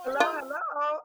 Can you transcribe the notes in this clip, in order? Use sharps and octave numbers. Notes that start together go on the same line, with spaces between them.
F4